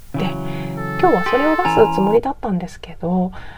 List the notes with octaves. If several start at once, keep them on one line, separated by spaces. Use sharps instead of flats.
C#3 E3 F#3
A4
G4 G#4 C6
E3 C#4 G#5 A#5 F7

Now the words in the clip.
て今日はそれを出すつもりだったんですけど